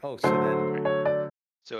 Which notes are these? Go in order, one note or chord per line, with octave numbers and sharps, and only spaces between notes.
D3 F#3 A3 C5
C#5
D5